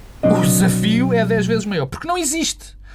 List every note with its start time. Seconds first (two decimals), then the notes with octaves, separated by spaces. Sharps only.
0.23 B1 F2 F#3 C4 D4 D#5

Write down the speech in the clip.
o desafio é 10 vezes maior, porque não existe.